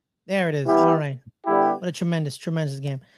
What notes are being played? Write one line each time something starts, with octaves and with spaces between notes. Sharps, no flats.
E3 G3 B3 E4 G4
D3 G3 B3 E4 G4